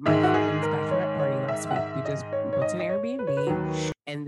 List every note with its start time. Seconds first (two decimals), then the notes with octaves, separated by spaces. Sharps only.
0.06 G#2 D#3 G#3 E5
0.23 F#4
0.34 G#4
0.63 A#4
0.91 C#5
1.20 C#5
1.48 E5
1.71 F#5
1.76 E5
2.05 D#5
2.33 C#5
2.53 C#5
2.62 D#5
2.79 D#5
2.89 C#5
3.19 B4
3.27 C#5
3.37 B4
3.47 D#2 D#3 F#3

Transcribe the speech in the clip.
my friend's bachelorette party last week. We just booked an Airbnb and